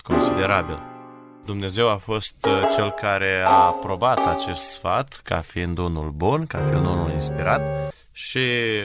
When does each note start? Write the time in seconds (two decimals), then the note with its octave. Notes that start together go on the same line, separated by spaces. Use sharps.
0.10 B2 F3 D4 E4 G4 G#4
2.44 C#4 A#4
2.63 G#4 E5
3.46 C#3 C4 A5
4.17 C#4 G4
6.57 D2 D3 C4 E4 F#4 G#4 A#4 C5
6.84 A3
7.29 G4 C#5